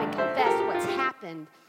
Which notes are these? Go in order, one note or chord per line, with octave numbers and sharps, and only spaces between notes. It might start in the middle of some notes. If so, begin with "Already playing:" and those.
Already playing: A1 G2 D3 A3 D4
C5 E5
A4
G4 A#4
G4
F4
G4